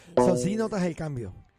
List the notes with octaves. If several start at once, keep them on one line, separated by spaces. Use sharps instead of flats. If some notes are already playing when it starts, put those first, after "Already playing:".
B2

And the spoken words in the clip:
So, sí notas el cambio.